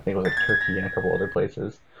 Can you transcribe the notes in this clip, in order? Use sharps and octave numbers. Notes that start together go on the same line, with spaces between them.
A6
G#6
G#6
A#6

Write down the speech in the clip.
think it was like Turkey and a couple other places,